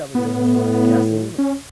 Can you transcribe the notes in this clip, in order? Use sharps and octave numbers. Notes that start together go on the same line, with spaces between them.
A2 B3
C#4